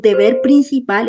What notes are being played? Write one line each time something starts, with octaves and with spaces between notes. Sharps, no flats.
C5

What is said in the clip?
deber principal